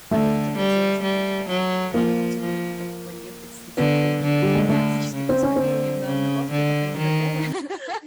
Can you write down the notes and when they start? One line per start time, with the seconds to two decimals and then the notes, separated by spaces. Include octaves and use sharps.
0.11 D3 A3
0.58 G3
1.03 G3
1.49 F#3
1.94 F3 A#3
2.40 F3
3.77 D3 B3
4.23 D3
4.42 G3
4.55 G#3
4.69 D3 A3
5.14 C#3
5.29 C4
5.43 C#4
5.56 D3 C4
6.05 C#3
6.51 D3
6.98 D#3